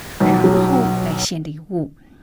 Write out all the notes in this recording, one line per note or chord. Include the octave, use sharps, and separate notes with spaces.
B1
F#3